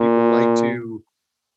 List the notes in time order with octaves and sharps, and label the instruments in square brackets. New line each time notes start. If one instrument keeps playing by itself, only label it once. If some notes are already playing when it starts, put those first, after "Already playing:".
Already playing: [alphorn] A#2